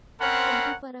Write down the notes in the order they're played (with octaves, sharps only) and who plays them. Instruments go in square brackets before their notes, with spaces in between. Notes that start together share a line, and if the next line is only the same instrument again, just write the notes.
[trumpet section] C4 C#4 A#4 C5 F#5 B5